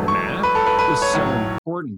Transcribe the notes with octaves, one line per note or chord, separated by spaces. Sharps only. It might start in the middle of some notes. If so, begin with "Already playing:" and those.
Already playing: E1 E2 B2 F#3 A3
C#6
B4
A4
B4
B4
C#5
B1 A2 F#3